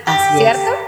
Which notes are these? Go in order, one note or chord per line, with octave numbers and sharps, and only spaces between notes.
G4